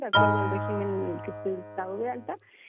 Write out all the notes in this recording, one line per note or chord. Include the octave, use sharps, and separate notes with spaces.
G#2 D#5 G#5 B5 F6 G7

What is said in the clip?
de acuerdo al régimen en el que esté estado de alta,